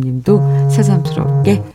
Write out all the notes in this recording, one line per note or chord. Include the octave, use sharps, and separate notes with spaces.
C#3
D#3
C#3
G#2